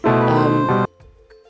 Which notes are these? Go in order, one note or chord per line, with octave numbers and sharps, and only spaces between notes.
B2 A3 E4 C5
B4
C5
B2 G3